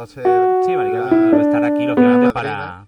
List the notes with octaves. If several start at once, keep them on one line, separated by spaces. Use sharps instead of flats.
F#4
E4
D4
B3